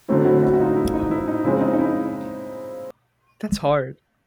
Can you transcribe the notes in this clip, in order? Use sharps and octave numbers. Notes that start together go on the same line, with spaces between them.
D3 F#3 A3 C4 E4
E4 F#4
E4 F#4
F#4
D#4 F4
E4
D#4
E4
D#4
C#3 F3 G#3 C4 E4
D#4
D#4
E4